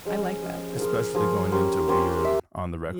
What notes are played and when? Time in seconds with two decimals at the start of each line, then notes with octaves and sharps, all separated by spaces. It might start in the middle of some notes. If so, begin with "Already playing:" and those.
0.05 F3 G#3 C#4
0.42 F3 G#3 C#4
0.79 F3 A#3 F4 G#4
1.15 F3 A#3 F4 G#4
1.52 A#3 C#4 G4 C5
1.88 A#3 C#4 G4 C5
2.25 E5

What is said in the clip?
I like that. Especially going into weird on the record.